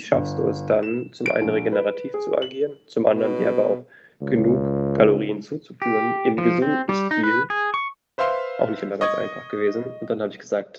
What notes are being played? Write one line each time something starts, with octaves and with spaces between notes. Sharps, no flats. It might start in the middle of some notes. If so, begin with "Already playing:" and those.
G1
E7
D7
A#1
B4
G#4
F#7
B2
C#2
G4
F3
C4
G3
D#4
B4
G#4
C#6
B4 C5 E5 F5 C6
D#5 C#6 D#6 G#6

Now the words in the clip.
schaffst du es dann, zum einen regenerativ zu agieren, zum anderen dir aber auch genug Kalorien zuzuführen im gesunden Stil, auch nicht immer ganz einfach gewesen. Und dann habe ich gesagt,